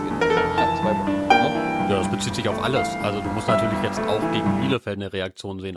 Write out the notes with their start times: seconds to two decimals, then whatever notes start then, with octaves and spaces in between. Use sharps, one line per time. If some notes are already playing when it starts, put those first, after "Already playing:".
Already playing: F1 E2 D3 G3 A4
0.10 E2
0.21 A#4
0.30 A4
0.35 F1 A#4
0.58 E3 A5
0.83 G2
1.07 D4
1.30 A#3 G5
1.55 E3
1.79 G2
2.04 G2
2.28 G1
2.51 A3
2.76 E3 F5
3.01 G2
3.25 G1
3.48 G2 E5
3.73 G1
3.97 A3
4.22 E3
4.46 G2